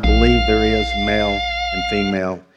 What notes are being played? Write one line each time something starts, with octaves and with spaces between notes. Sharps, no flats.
A#1 F5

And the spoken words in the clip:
believe there is male and female